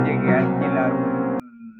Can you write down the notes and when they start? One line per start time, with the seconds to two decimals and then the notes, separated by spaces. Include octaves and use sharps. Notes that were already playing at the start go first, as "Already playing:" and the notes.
Already playing: C2 B2 A#3 C4
0.27 F#3
0.61 C#4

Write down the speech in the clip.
llegué a alquilar un